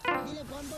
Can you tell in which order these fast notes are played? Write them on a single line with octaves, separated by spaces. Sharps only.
B4 F4 D4 C4